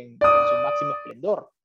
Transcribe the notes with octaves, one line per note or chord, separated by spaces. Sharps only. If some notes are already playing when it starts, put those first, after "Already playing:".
D5 D#6